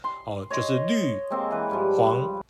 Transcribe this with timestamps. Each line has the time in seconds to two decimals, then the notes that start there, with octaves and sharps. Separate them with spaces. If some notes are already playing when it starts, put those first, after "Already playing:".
0.04 C6
0.50 C#5 D#5 C6
1.30 G#3 A#3 C4
1.51 E3 B4
1.71 G2 F3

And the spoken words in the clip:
哦，就是绿、黄、